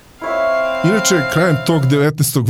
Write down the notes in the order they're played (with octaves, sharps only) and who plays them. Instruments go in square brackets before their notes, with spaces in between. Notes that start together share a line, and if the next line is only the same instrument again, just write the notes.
[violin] C4 F5 [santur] E4 C#5 E5